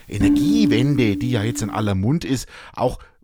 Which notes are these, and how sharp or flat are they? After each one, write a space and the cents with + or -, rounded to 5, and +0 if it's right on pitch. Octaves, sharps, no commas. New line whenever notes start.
D4 -20